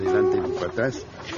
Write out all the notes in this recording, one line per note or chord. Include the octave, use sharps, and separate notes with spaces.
F#4 F#5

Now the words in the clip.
adelante ni para atrás.